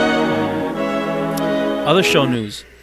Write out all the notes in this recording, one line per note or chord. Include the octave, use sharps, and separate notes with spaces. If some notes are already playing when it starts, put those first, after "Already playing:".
Already playing: D#3 F#3 A#3 C#4 D#5 F#5
E3 G#3 C#4 C#5 E5
B4 D#5
E3 B3 E4 G#4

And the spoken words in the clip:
Um, other show news: